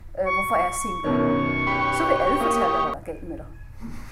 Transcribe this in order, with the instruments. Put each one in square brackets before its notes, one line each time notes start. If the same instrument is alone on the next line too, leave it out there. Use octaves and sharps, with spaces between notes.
[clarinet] C#6
[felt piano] F#2 B2 D#3 [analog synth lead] C#5
[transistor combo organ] G4 C#5 [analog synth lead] B4
[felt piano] A#3 [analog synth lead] D#6